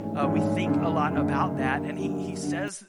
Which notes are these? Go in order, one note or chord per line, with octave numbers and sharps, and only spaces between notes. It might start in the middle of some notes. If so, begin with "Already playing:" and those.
Already playing: A#1 G#2 E3 A3 C#4
A#1 G#2 E3 A3 C#4
F#1 F#2 D3
F#1 F#2 D3
F#2 D3 G3 A#3
F#2 D3 G3 A#3
D3